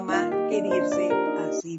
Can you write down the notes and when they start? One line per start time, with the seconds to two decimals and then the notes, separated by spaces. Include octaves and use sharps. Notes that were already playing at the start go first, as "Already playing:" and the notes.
Already playing: A#3
0.08 D#3 F4
0.22 D#3
0.32 G4
0.38 A#3
0.51 D4
0.67 F3 C5
0.81 D4
0.92 F3 D5
1.10 G4 A#4
1.25 D#4
1.40 G4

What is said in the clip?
más querirse a sí